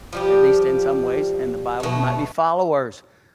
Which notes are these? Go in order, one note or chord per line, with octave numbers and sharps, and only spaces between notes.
F3 G3 G4
B2 A3